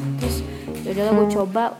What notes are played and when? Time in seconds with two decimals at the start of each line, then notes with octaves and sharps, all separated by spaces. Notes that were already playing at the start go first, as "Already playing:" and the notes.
Already playing: C#3
0.23 D#2
0.68 D#2
1.12 G#3